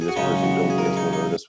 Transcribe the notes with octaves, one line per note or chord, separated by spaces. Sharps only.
G#4
F#4
F#2 C#3 G#3 C#4 D#4
F#4
G#4
A#4
G#4
D#4
D#4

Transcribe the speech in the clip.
this person. Don't be this one or this